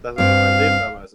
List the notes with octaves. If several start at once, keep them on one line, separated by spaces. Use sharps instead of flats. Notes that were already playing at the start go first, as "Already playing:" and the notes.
G2 C4 F5